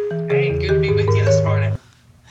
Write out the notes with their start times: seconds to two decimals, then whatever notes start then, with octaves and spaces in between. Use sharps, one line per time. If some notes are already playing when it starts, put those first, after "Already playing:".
Already playing: G#4
0.11 E3
0.30 C#3 G#4
0.50 E2
0.69 D#3 G4
0.88 G#2 G#4
1.08 G#2 A#4
1.27 D#3 C#5
1.47 G#2